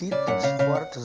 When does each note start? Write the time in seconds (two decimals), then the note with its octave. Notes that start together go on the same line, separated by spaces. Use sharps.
0.11 C#3 D5
0.27 F#2 F#5
0.43 C#3 F5
0.59 C#3 F5
0.75 F#5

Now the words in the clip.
itens fortes